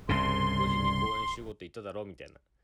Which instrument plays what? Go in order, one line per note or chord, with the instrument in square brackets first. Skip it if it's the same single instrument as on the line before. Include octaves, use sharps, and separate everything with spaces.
[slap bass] C2 G2 C#3 [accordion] C6